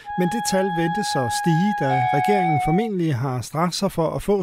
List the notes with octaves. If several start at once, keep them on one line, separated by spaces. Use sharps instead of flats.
G#5
F#5